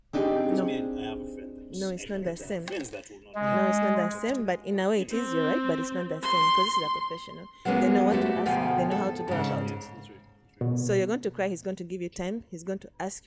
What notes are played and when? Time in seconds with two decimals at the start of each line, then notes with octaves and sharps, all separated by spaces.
0.13 C4 D4 D#4 G4 G#4
3.34 G#3
5.11 C4
6.23 C6
7.65 F#3 G#3 A#3 B3 C#4
8.10 A3 F#4 G4 B4
8.46 D2 B2 F3 G5 G#5
8.91 A4
9.28 G#2 C#3
10.61 B2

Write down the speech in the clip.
Because No. me and I have a friend that No, it's not the that I have same. Friends that will not No, it's not the same, but in a way it is, you're right, but it's not the same because this is a professional. They know what to ask, they know how to go about Yeah, it. that's right. That's right. So you're going to cry, he's going to give you time, he's going to ask